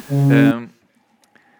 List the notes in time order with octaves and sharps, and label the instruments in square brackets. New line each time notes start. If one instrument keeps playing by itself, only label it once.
[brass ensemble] C#3